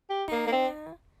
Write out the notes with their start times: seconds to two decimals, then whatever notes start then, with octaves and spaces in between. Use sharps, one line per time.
0.10 G4
0.32 A#3
0.47 A#3
0.52 C4